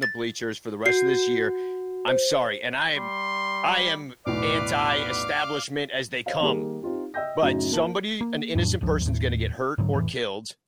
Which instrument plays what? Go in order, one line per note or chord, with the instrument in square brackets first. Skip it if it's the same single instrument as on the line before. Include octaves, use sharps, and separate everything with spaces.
[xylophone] A6
[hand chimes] F#4 [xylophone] C7
[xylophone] C5
[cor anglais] G3 [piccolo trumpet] C6
[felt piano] B1 E2 A2 [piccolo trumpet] B4 [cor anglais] D5 [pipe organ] F5 D6
[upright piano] C5 C#5 D#5 F5
D#3 G3 A#3 G4 G#4 A#4
C4 D#4 F4 G4
D#5 E5 G5 E6 G6 A#6
F#2 A2 C#3 F#3 C#4 D#4
A#3 F4 A#4 A5 F#7
[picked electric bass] A#3
F2 A2 F#3 D4
G1 C#2 G2 F3
D#2 A2
G#2 D3 F#3
F1 A2 E3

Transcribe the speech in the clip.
the bleachers for the rest of this year, I'm sorry, and I am, I am anti-establishment as they come. But somebody, an innocent person's going to get hurt or killed,